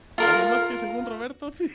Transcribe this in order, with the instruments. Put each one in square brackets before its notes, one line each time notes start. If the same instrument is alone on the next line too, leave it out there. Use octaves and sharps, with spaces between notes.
[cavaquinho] F4 A#4 F5